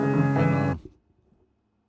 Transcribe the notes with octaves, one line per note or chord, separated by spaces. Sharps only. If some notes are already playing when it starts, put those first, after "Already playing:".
Already playing: C#3 E3 G#3
C#3
E3